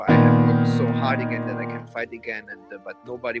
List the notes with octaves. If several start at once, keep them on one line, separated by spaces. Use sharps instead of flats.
A#2 D#3 B3